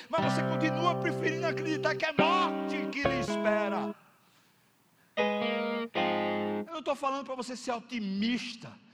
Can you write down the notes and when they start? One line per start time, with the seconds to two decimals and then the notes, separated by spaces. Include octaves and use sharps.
0.18 C3 G3
2.19 G3 C#4 D#4 G4
3.05 D2 A2 A3 F4 C#5
3.28 G#3 E4
5.17 G#3 B4 D#5
5.42 A#3
5.96 F3 G#3 C4 D#4